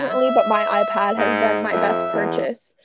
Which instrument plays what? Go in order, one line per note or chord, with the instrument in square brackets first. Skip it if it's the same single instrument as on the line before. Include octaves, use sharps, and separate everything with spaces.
[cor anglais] E5
[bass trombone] G#2
[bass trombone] F2 [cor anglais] E5
[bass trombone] E2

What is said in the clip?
differently, but my iPad has been my best purchase.